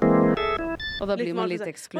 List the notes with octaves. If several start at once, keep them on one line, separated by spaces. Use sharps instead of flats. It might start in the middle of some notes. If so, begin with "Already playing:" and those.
E3 G#3 A#3 C4
G#4 A4 E5
E4
A6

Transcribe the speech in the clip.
Sånn. Jeg gjør liksom Og da blir man litt ekskludert?